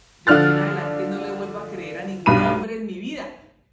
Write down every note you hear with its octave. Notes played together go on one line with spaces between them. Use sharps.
D3 F3 D4 F6 F#6 A6
B1 G2 B5 D#7